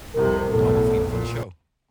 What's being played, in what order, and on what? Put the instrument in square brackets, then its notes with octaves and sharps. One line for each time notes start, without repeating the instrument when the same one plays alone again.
[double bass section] C2 F2 C3 [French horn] A#4
[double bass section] B1 E2 A2 [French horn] A4
[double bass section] A#2